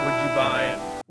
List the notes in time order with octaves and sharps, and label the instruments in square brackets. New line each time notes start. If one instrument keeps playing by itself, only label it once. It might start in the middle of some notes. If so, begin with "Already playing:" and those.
Already playing: [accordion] B2 G3 D4 [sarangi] E4
[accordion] B2 G3 D4
D3 B3 D4 G4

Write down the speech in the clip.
Would you buy? then-